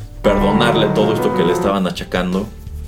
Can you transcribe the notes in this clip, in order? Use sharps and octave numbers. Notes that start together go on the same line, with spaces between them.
G3
D3
F#3
D#3
F#3
A#2
B3
F#3
F3